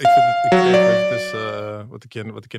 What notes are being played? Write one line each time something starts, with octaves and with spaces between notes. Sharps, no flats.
F5
F#3
D5